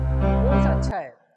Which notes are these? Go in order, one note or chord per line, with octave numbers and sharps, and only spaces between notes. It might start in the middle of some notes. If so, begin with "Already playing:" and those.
Already playing: C2 C3
G3
G3